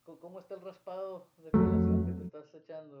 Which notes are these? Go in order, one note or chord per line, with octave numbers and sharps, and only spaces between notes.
F2 F#3 A3